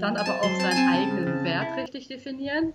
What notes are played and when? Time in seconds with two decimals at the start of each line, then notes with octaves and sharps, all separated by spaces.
0.18 G#5
0.26 C4 A5
0.43 F#3 C6
0.59 C4 A5
0.71 G#5
0.76 C4 A5
0.94 C#3
1.11 C#3
1.27 C#3
1.44 C#3
1.62 E4